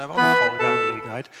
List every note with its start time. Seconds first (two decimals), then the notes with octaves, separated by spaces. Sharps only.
0.17 E3 B3 B4 B5
0.59 B2 A4 A5